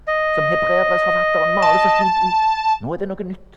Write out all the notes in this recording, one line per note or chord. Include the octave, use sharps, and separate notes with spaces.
D#5
A5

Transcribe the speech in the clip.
som hebreerbrevsforfatteren maler så fint ut. Nå er det noe nytt.